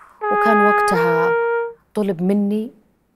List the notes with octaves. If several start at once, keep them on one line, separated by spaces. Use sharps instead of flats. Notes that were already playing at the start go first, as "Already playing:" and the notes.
G#4
A#4